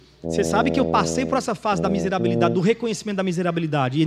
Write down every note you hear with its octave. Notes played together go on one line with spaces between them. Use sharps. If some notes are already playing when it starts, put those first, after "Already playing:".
E2
E2
A#2